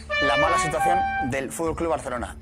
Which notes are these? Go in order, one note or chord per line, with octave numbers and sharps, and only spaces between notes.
D5
F#4
G5